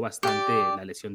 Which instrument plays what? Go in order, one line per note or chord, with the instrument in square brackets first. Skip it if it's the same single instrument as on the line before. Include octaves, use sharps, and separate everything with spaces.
[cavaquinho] G4 D5